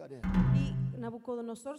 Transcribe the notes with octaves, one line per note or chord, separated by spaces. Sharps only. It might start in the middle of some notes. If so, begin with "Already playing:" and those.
E3
F#3
F3
C3